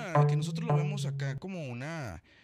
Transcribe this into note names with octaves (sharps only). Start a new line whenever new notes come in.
D3
E3
D3
C#3